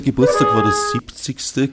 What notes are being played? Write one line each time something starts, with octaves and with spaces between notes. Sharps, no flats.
B4
D5
G#4